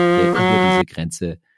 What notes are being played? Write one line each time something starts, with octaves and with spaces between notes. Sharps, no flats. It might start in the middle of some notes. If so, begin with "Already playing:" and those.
Already playing: F3
F#3